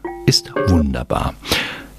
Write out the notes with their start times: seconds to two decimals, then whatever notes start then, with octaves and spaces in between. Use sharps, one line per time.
0.05 F4 G5
0.56 D4 G4 G#4 C5 C#5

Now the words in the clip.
ist wunderbar.